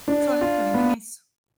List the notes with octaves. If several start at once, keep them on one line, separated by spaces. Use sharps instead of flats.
D4
F4
B3